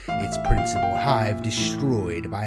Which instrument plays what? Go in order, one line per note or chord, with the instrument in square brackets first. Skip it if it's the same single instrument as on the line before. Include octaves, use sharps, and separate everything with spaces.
[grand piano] A2 E3 F5
F5
E5
G5
A#2 F5
F5
G5
F5
A#2 E5
A2 E3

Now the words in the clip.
its principal hive destroyed by